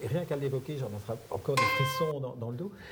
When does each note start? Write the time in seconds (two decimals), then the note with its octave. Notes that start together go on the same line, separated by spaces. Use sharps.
1.57 C5